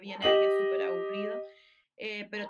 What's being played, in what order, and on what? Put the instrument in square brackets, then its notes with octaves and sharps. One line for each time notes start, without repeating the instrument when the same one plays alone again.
[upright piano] G4 D#5 F#7